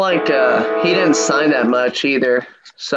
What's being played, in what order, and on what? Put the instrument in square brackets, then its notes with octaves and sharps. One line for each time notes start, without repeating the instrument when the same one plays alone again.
[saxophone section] E3 G#3 A3 B3 D#4 E4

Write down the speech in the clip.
like uh, he didn't sign that much either. So